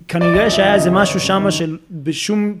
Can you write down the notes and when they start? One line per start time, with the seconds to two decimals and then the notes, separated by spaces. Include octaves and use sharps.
0.21 D5
0.33 E1 D#5
0.48 F3 E5
0.63 D2
0.73 D#5
0.78 C3
0.93 G1 C#5
1.09 G1
1.23 F#2
1.38 D#3